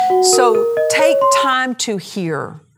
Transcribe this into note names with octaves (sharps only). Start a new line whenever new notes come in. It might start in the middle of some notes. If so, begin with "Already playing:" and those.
Already playing: F#5
F#4
A#4
A#4
D#5
C#5
C6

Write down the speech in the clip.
So take time to hear,